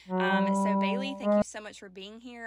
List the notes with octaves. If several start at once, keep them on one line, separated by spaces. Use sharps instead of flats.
F#3
G3
G#3